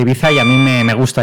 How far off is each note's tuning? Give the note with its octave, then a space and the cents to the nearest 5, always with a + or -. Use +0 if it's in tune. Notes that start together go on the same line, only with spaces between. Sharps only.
D6 +10